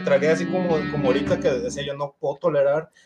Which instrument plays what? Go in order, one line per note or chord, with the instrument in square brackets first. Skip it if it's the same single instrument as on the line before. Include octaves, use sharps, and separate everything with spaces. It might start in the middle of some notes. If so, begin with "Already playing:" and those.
Already playing: [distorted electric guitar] F#3
[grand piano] C#3
E3 G3
[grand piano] D2 [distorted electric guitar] F#3
[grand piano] C#3 G3 D4
[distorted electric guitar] A3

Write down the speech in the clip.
tragué así como, como ahorita que decía yo no puedo tolerar